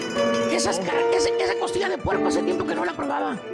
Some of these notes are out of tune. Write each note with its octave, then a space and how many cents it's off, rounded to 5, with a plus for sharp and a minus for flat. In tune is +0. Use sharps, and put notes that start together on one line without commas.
A#3 +0 C#5 +45
F4 +0 A#4 +0
A3 +0 D4 +20 G4 +0